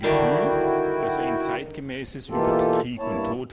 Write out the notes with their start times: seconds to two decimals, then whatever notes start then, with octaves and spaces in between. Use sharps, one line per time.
0.03 D3 D#3 G3 E4 F#4 G5
2.30 B2 E3 A#3 F4 G4 A4
2.99 G2 A#3 E4 C#5 A5